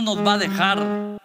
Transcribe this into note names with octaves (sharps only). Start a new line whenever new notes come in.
G#3
G3
G#3